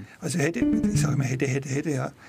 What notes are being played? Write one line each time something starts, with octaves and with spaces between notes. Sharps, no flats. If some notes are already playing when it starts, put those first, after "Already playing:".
D4
A3
G#3
D3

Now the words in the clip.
Also hätte, ich sage mal, hätte, hätte, hätte, ja,